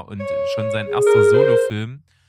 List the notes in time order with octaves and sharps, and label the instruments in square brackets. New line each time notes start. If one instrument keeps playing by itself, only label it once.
[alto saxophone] C#5
[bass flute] G#4
[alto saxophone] A#4
[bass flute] A#4 [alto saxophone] C5